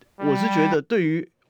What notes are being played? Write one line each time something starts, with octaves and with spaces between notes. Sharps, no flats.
G3